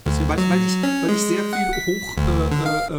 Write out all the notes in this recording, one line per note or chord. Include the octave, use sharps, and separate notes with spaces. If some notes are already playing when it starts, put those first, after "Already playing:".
D2
F#3
C#4
G#3
F#5
B6
D2
D3
F5